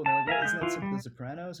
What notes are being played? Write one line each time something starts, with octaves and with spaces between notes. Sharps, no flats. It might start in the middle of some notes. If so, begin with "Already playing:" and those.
A5
A#4 E5 F5 G#5
G#3 G6
E3 F4
G3